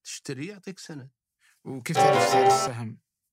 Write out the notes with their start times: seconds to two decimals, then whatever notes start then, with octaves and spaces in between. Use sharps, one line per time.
1.95 D3 G3 C#4
2.13 A#3 D4 F4 B4
2.31 C3 G3 D#4
2.50 A3